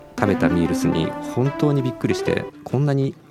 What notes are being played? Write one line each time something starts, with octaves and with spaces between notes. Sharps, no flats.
B3
C4
B3
C4
D4
C4
C4
D4
D4
E4
F#4
G4
B4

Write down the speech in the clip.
食べたミールスに本当にびっくりしてこんなに